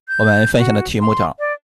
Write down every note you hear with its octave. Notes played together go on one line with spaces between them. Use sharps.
G6
F#4
C6
D5